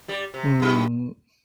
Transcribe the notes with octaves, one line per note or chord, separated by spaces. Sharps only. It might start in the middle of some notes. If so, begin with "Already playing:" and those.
G3 D5
C3
G2 F#3 D#4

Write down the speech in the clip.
うん、